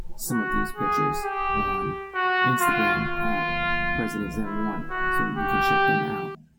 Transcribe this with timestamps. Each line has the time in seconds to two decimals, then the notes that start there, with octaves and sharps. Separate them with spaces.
0.30 F#4
0.76 G#4
1.22 G4
2.15 F#4
2.60 F4
3.06 F4
4.44 E4
4.90 F#4
5.36 G4